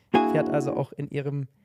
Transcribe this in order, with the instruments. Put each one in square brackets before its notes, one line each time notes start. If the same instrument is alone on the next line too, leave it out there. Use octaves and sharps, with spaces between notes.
[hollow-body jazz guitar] A#3 D4 E4 F#4 G#4 G#5